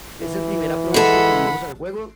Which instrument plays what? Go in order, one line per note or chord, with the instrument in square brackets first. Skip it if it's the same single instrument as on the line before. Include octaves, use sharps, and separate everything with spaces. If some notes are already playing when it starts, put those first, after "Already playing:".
[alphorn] E3
[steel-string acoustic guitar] G#3 A4 [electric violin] F#5 B5